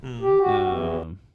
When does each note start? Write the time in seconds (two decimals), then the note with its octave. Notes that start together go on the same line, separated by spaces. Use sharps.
0.20 G4
0.40 F#4
0.63 E2